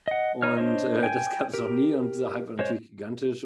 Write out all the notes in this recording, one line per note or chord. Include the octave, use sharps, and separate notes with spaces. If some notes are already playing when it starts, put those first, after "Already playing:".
D#5 F#5
D#4 C#5 F6
D4 C5 C#5 D#5
G5 G#5
G4 A#4
G#3 C5 C#5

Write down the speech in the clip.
Und äh, das gab es noch nie und dieser Hype war natürlich gigantisch.